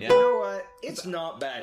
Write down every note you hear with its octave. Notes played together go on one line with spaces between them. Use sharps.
B4